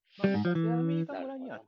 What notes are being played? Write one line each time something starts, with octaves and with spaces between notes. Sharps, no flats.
G3
G#2
F3
E3